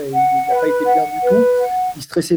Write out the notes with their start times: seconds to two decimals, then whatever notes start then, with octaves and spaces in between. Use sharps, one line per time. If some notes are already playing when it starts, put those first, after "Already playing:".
0.14 F#5
0.50 B4
0.85 F#5
1.22 B4
1.58 F#5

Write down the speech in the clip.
Il n'a pas été bien du tout. Il stressait